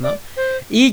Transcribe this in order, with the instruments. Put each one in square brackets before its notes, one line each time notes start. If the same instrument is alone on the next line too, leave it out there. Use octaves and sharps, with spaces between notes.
[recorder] D5
C5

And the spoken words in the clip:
¿no? Y